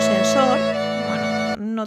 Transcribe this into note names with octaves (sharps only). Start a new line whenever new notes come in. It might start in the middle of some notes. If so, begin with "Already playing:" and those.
Already playing: A2 E3 C#5 E5
A2 E3 D5 F#5